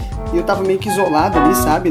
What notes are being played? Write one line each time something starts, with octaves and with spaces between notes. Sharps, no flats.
A3
G#5
B3 F#4 D#5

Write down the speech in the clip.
E eu tava meio que isolado ali, sabe?